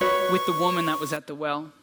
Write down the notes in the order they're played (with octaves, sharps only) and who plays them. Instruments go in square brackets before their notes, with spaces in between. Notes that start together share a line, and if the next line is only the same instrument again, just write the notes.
[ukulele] F#4 B4 C#5 [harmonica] C#6